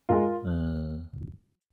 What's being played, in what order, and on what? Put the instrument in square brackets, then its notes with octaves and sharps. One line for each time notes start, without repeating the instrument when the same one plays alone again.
[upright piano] G#2 G#3 F4 A#4